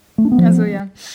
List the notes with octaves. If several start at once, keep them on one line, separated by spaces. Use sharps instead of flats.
A3
D4
B3
F3